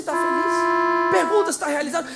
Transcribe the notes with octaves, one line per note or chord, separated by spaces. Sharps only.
E4 F4